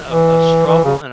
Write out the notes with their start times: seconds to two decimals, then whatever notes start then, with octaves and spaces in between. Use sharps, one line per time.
0.10 E3
0.66 E3
0.85 C#3